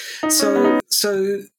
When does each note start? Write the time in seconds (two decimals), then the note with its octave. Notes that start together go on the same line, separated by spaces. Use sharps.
0.23 D#4
0.40 C#4
0.56 B3
0.64 D#4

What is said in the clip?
so so